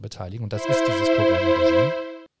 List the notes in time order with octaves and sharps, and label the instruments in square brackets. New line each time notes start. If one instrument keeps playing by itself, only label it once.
[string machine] E4 C5